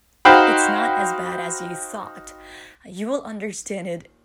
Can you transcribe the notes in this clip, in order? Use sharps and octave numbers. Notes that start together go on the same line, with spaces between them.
D#4 F#4 C5 F5 G5 B5